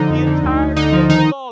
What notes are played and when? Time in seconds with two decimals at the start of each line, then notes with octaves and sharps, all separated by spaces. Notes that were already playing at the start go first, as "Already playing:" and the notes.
Already playing: D3 F3 D#4
0.10 F2
0.27 D3
0.43 D2
0.60 D2
0.77 D3 D#4
0.93 F3
1.09 D#3 D#4